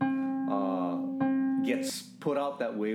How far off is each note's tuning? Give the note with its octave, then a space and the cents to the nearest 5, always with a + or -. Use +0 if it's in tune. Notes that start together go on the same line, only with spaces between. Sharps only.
C4 +40
C4 +35